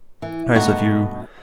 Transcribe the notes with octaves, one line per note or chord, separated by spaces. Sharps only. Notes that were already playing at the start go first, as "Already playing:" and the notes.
E3
G2 B2 A3 D#4 F#4